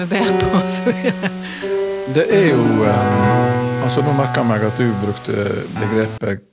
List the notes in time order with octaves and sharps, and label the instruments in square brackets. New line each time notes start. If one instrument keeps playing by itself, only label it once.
[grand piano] G3
F#3
G3
E3
D3
D3
B2
B2
A2
B2
A2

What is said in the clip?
vi ber på, så videre. Det er jo um, Altså, nå merker jeg meg at du brukte begrepet